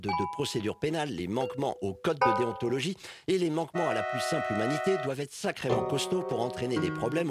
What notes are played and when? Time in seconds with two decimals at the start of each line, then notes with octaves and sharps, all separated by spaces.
0.09 G#5 B5
1.41 B4
2.21 A4 C5 C#5 G5 A5 B5
3.75 F#4 D#5 E5
5.70 D3 F#3 B3 D4 G4 C5 D#5 D#6
6.76 D#3